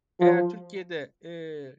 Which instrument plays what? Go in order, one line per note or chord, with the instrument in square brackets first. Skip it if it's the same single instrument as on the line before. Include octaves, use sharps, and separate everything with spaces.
[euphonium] F3